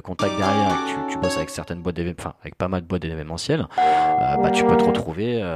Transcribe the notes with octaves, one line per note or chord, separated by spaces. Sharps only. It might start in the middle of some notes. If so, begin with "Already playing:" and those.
G3 D#4 D6
C#4 G4 G#4
F#4 A4
C#5
D#2 F#5
G3 A#3